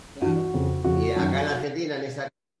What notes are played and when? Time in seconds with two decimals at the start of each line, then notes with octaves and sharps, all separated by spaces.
0.21 G2 E3 F#4
0.54 F2 C#3 F3
0.84 F2 C#3 F3 F#4
1.16 F#2 D#3 F#3